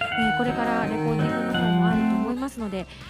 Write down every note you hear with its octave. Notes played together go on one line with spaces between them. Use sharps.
F5
D#3 F#5
F#3 C4 D#4
D#3
F#3 C4 D#4
F3 F#5
A3 C4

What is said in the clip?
えこれからレコーディングの方もあると思いますので